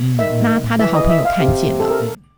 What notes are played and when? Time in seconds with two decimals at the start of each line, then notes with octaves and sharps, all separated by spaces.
0.19 D#3 E5
0.79 E3 E5
0.95 D#5
1.10 E5
1.25 F5
1.40 C3
1.80 A4
1.90 A#4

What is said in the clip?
嗯，那他的好朋友看见了，嗯，